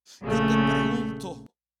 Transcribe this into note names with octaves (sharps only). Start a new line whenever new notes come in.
A#1 C#3 A3